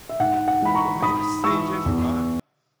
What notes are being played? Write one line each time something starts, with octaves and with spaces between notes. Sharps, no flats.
E5
G#2 F#5
F#5
E3 G#3 B5
A#5 C#6
G#2 B5 D#6
E3 G#3 C#6 E6
E2